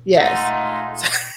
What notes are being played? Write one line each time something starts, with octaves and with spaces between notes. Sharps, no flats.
G#3 A3 D#4 F4 F#5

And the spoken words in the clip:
Yes.